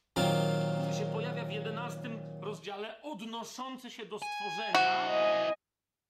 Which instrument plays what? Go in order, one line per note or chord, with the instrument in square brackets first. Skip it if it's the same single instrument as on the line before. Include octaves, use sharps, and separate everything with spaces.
[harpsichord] A#2 D#3 F#3 C4 F4
[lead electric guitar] G#5
[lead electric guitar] E4 C5 [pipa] F#4
[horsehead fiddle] D#5 G#5